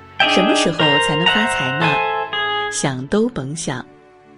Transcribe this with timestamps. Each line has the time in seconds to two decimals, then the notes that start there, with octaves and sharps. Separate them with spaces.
0.20 D4 D#4 G#4 E5 G5
0.80 A#4 C5 A#5
1.26 C5 E5 F#5 A#5
1.82 A4 C5 E5 G#5
2.33 G#4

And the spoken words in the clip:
什么时候才能发财呢？想都甭想。